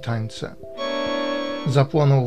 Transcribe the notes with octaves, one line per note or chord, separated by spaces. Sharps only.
A3 B3 D4 A#4 C#5 C#6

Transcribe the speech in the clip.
tańce. Zapłonął